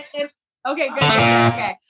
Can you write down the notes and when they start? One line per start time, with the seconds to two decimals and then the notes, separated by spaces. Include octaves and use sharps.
1.02 D3
1.09 A3
1.17 A#2